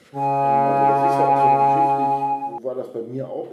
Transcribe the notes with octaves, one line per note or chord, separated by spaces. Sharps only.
C#3 G#5